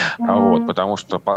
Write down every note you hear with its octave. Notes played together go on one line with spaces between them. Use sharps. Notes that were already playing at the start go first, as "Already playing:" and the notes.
A#3